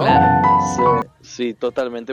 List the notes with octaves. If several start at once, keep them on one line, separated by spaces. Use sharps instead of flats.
F#2 C#3 E3 B3 A5
F#5
A5
B5
B5
C#6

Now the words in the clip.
Claro. Sí, sí, totalmente.